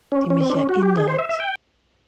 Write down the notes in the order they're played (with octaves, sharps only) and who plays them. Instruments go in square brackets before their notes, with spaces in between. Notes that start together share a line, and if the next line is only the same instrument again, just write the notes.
[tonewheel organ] C#4
C#4
C4
D4
C#4
F#4
G4
G#4
C5
E5
E5
G5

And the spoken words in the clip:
die mich erinnert,